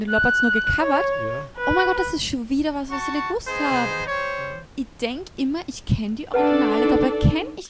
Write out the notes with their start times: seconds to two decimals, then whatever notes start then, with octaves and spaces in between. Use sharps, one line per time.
0.10 F#6
0.83 C#5
1.57 B4
2.90 F#4 A5 C#6
3.47 B3 D#4 G#4 C5
4.07 G3 C5 C#5
6.34 D4 A4 B4 D5 F#5 A5
6.80 D#4